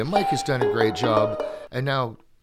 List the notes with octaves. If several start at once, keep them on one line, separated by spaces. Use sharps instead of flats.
G5
G#4
F#5
D#4
D#5
D5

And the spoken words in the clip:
And Mike has done a great job. And now